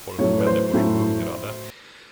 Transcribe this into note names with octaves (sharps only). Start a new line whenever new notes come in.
A2 F#3 A3 C#5
B4
C5
A2 F#3 A3